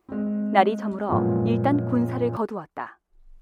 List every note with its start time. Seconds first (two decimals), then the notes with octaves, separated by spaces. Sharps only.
0.09 G#3 C4
1.09 F#2 A#2 F3 G#3 B3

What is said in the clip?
날이 저물어 일단 군사를 거두었다.